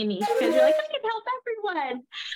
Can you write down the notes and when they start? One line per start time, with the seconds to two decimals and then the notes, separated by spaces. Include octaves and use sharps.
0.21 G#5
0.29 A#4
0.36 C5
0.43 E4
0.50 D#5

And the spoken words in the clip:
a niche because you're like, I can help everyone.